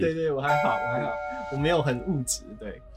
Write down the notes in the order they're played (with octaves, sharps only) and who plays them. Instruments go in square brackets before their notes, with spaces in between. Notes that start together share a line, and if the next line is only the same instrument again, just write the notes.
[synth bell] D5 F#5 A5 F6 C#7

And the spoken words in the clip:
对对，我还好，我还好，我没有很物质，对，